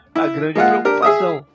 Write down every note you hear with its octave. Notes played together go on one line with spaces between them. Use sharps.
E4
G#3 A#3 F4 F#5
D4 G4 A#4
G#4 E5 D#6